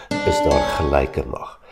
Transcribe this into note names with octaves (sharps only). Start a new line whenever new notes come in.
D4
C#4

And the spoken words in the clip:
is daar gelyke mag.